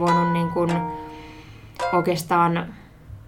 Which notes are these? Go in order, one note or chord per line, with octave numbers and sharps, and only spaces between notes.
C#3 B4
D#3 A#3
G3 C5 F5